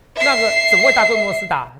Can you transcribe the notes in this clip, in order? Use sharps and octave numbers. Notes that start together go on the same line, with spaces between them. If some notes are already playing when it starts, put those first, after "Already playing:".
E5 C7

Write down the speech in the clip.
那个怎么会大规模施打？